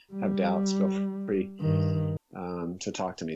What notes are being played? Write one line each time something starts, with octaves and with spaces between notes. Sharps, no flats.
G3
G2 D#3